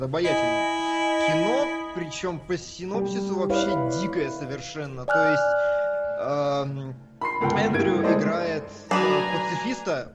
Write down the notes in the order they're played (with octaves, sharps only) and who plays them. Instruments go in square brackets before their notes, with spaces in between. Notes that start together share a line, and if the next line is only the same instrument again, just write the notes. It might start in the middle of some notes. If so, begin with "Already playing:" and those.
[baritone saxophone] E4 [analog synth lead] D#5 [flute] G#5
[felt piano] G3
[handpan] E4 B4 F5 [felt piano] C#5 D5
[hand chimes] D5 G#5 F6 F#6
[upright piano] B5 C6 C7
G1 C#2 A4 A#4 F#5 G5
G2 A#3 E4 G#6 D7
G#3 G#4 A4 C5 D5 D#5
[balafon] F#3 F#4 [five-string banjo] D4 B4 [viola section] G#5 A#5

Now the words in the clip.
обаятельный. Кино, причем по синопсису вообще дикое совершенно. То есть... Эм, Эндрю играет э, пацифиста